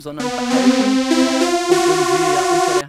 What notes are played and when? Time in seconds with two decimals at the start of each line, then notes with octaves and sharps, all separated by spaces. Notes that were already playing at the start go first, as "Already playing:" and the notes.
0.20 B3
0.50 C4
1.11 E4
1.41 F4
1.71 F#4